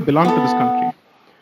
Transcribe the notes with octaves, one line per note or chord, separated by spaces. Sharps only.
B3 A4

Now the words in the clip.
belonged to this country.